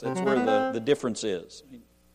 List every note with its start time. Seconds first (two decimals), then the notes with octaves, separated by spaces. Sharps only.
0.04 C3
0.15 F#3
0.25 G#3
0.36 B3
0.46 C4